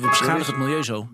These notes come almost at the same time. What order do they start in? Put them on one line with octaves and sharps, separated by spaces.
C#5 G#4 E5